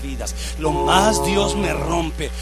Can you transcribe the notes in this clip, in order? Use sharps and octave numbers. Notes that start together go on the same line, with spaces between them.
C#3 F4 A5